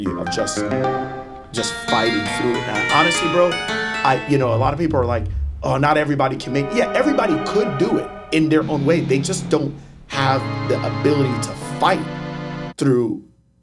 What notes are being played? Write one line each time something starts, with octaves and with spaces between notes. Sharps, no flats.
F2
G5
D#5
G#2
C3
G4
A#3
A#3
F5
B2
B4
A#4
D5
G#4
F#5
A3
E5
A2
A#1
F#2
A1
C#2
G3 G#4 D#5 F#5
C#3 F3 A3
A2 C#3 G#3 D#4 C6
D3 F3 B3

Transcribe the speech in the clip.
you of just just fighting through it. And honestly, bro, I you know a lot of people are like, oh, not everybody can make. Yeah, everybody could do it in their own way. They just don't have the ability to fight through